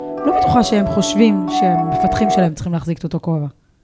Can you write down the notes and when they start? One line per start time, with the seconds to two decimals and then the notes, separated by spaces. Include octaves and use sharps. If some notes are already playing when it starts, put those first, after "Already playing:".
Already playing: B2 E3 D4 B4
0.09 E4
0.17 G4
0.24 C#3 F#4
0.40 C#3
0.55 E4
0.70 E4
0.86 D4 E4
1.02 D4
1.17 G3
1.32 G3
1.47 E4 F#4
1.63 E4
1.74 F#2 E4 F#4
1.94 G3 F#4
2.10 A#3 E4
2.17 F#4
2.24 D3 G4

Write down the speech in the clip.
לא בטוחה שהם חושבים שמפתחים שלהם צריכים להחזיק את אותו כובע.